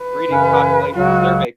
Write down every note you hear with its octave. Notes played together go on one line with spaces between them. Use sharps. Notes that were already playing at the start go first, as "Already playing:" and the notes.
Already playing: B4
F#2 C#3 E3 C#4
C#2 C#3 F#3 F#4